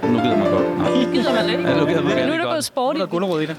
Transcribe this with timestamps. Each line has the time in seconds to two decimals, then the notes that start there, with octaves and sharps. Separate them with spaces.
0.03 G2 A4
0.18 F5
0.30 F3 E5
0.45 D5
0.57 G2 A4 C5
0.85 F3 B4 D5
1.13 G2
1.27 C5 E5
1.40 F3
1.68 G2 B4 D5
1.96 F3
2.09 C5 E5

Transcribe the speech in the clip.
Nu gider man godt. Nej. Nu gider man rigtig Ja, nu gider man godt. Nu er der gået sport i gulerod i det.